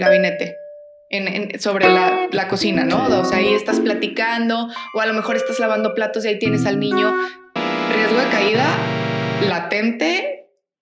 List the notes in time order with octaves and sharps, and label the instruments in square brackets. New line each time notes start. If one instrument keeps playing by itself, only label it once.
[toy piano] D5
[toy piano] E4 A#4 C5 [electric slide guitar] F#4
[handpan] E4
C4
D#5
F#4
G#3
C5
[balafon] A#3 C#4 E4 F4 G#4 A4
[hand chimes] C6 [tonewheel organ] D6
[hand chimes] C5
[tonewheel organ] B2 E3 [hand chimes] C4
[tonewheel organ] D3
[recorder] F#4 [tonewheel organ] F#5
[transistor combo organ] F3 G#3 A#3 B3 D4 E4
A#2 C#3 E3 G3 A#3